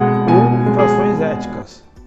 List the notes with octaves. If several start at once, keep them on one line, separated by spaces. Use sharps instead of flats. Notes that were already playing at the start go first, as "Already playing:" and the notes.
Already playing: B2 G#3 F#5
B2 G#5
G#3
G#4